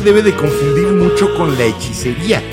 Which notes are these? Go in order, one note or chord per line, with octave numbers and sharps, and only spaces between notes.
A#4
G#4
F#4